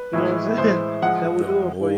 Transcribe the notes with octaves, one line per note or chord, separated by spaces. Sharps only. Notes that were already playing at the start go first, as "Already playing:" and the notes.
Already playing: B4
A2 E3 G#3
A2 E3 G#3 C5
F3 G#3 F#5